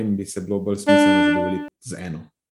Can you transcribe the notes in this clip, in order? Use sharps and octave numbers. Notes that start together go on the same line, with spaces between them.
D4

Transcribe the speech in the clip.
in bi se bilo bolj smiselno zadovoljiti z eno.